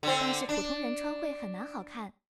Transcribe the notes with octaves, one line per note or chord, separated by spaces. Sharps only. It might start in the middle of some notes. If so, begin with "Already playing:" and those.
D3 C4
D4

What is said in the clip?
但是普通人穿会很难好看，